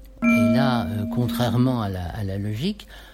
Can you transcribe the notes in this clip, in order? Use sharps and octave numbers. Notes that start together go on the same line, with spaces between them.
A#3 D7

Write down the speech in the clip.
et là, euh, contrairement à la, logique,